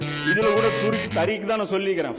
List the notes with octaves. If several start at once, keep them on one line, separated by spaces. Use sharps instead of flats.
D3
G#6
F3 F#3 C#5
C3 G3
F2 G#3
G#2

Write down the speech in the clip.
இதில் கூட துரு தரிக்கு தான் நான் சொல்லிக்கிறேன்.